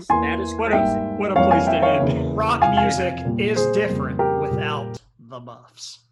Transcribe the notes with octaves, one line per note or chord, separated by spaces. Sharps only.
E2 E3 A#3 G#5 C6
G#2 G3 A#3 E5 G5
F2 E3 G3 A#3 C#5 F5
F5 G#5
E5 G5
C#5 F5
E2 C#3 E3 A#3
F2 C3 F3 F5 G#5
F5 G#5
A#2 G3 A#3
G#4 C5
F2 C#3 G3 A#3
G4 A#4
A#2 G3 A#3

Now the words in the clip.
that is what a- crazy. What a place to end. Rock music is different without the muffs.